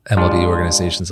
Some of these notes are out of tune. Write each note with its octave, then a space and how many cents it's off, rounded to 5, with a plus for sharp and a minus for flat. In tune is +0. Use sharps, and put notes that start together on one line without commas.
G#3 -40 D4 +0 F4 +0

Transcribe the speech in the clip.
MLB organizations